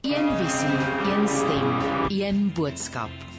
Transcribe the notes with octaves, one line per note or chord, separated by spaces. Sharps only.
D5
C#3 D#5
C4
C#3 G#4
G4
G#4
G3
C#3
G3
E3 G4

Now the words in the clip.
Een visie, een stem, een boodskap.